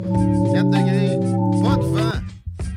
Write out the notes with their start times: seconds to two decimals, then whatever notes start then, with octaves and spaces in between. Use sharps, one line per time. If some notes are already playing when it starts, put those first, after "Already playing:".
Already playing: A2 F#3
0.11 D4
0.44 C3 F#3 D4
0.75 C4
1.07 A2 F#3
1.38 D4
1.70 C3 E3 E4